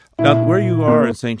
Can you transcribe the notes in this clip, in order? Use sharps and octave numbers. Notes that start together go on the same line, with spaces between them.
A#2 E4
A#2
A#3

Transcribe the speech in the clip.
Now, where you are in St.